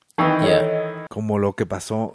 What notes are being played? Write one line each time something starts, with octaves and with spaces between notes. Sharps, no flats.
D#3 E3 D#4 B4 G5 C#6
A4 C#5 D#5